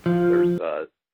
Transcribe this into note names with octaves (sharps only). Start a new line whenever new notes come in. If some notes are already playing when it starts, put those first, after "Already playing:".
F3